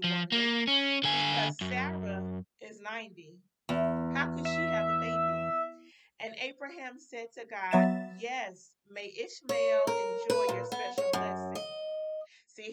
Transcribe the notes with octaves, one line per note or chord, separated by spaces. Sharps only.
F3
A#3
C#4
D3 G#5
F#2
E2
E5
F#3 B3 E5 A6 E7
C#5
A#4
B4
A#2
B3
C#5
F#2
D#5